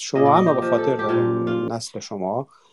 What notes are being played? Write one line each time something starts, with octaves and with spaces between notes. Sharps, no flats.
A#2 D#5
D5
D#5
G4
F3
A4
G4
A#2 F4
F4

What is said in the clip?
شما همه به خاطر دارین نسل شما